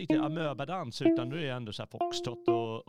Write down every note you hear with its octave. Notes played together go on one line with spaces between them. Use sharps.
D#4
E4
F4
F4